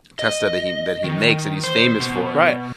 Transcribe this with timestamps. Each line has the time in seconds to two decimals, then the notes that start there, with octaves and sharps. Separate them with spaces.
0.19 D#5
1.04 D#3
1.64 C5
2.00 B2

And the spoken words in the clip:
Testa that he that he makes that he's famous for, Right.